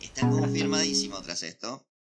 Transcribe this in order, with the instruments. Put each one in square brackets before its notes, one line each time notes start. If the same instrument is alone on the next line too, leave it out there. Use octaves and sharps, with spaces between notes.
[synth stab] B2 [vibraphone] G3 C#4 G#4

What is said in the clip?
Está confirmadísimo tras esto.